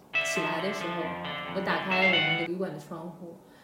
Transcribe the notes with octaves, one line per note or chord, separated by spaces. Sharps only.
D3 E5
F3
D3
F3
F2
D3
F2
D3
G#2 E5
F5
D#3 F#5